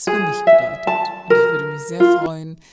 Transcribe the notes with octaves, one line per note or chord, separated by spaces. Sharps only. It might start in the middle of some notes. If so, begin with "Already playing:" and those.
G#4
E5
A5
A#4
F4